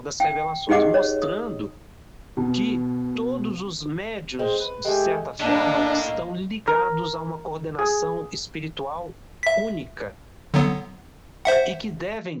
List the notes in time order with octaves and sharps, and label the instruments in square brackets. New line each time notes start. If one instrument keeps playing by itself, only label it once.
[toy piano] G5
D#4 G4 G#4 D#5 F#5 D6
C#5
D#6
[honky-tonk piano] B2
[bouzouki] G#3 C4
B4
[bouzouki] G#3 A3 G#5 [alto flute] G4
[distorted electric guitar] A2 [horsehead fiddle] A#3 [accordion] D4 [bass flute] D#5
[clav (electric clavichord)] A#4
G#4
[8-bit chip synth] E5 B6
D3 F#3 B3
C5 E5 F#5